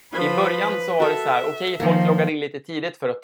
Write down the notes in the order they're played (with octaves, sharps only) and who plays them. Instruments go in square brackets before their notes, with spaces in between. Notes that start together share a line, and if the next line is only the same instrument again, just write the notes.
[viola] F3 B5 [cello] B4
[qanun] F#4 A4 [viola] E5
[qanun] D#3 A#3 [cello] F3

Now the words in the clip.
I början så var det så här, okej, folk loggade in lite tidigt för att